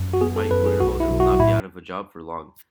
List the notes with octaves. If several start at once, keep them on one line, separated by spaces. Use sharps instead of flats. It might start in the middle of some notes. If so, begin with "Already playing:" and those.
Already playing: F#2
F#4
B3 G#4
A4
F#2 B4
G#4
B1 F#4
E4
B1
F#4
A2 E4